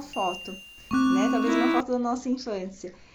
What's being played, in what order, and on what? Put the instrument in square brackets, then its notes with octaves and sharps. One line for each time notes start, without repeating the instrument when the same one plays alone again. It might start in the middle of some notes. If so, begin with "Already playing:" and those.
[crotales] F7
[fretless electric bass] A3 C4 [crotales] C#6 D6 F#6
[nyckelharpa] D#4 E4